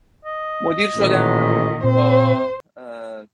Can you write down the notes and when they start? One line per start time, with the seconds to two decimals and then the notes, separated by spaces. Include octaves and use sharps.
0.25 D#5
0.97 A1 A#2 D#3
1.84 A#2 C4 C5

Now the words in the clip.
مدیر شدم تا